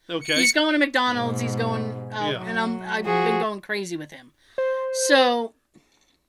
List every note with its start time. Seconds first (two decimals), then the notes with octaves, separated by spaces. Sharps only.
0.21 C#7
1.10 G#2 B2
2.33 F#3
3.04 F3 F#4 G#4
4.58 C5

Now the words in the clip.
Okay. He's going to McDonald's. He's going out, Yeah. and I'm I've been going crazy with him. So